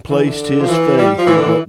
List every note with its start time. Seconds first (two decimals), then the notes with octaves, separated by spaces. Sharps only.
0.09 E3
0.24 D3
0.60 F3
0.68 E3
0.98 G3
1.18 F3
1.26 E3
1.36 D3
1.44 E3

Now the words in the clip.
placed his faith in what